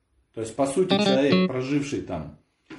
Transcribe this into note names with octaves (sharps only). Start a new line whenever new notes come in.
G3
G#3
G3
F#3